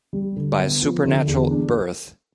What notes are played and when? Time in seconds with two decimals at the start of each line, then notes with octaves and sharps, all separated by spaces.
0.13 G3
0.36 D3
0.59 B3
0.82 F3
1.05 D3
1.28 E2
1.51 D4